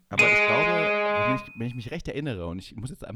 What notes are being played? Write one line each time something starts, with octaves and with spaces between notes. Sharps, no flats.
G#3 D#7